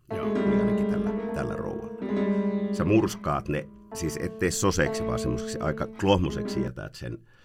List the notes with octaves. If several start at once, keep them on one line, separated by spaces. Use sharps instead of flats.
A3
G#3
G3
G#3
A3
A#3
A3
G3
G#3
G3
A3
A3
G#3
G3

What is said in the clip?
Joo. Oli ainakin tällä, tällä rouvalla. Sä murskaat ne, siis ettei soseksi, vaan semmoiseksi aika klohmoseksi jätät sen